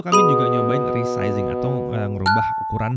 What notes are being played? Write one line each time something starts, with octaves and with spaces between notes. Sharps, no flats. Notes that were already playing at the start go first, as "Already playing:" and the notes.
B2 G#4 B5 D#6 D#7
A5 F6 F#6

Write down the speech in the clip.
kami juga nyobain resizing atau uh, ngerubah ukuran